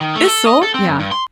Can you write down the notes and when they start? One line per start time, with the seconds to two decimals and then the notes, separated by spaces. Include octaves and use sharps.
0.01 D#3
0.16 A3
0.28 A4
0.47 D#5
0.63 A4
0.74 C4
0.88 F#2
1.00 G2
1.12 C6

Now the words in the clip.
Ist so? Ja.